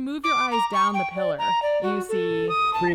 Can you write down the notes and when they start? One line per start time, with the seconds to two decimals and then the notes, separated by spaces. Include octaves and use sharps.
0.24 D6
0.51 A#5
0.73 C#6
0.94 G5
1.16 D5
1.38 A#5
1.62 D5
1.83 F#4
2.09 A4
2.49 D#6
2.73 A5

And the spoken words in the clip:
move your eyes down the pillar, you see Three